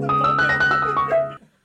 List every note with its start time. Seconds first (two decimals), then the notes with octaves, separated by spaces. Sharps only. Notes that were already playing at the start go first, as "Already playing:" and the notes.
Already playing: C#3 G#3 B3
0.09 D#6
0.24 E6
0.38 F#6
0.49 A#6
0.60 F#6
0.71 E6
0.82 D#6
0.97 C#6
1.12 E5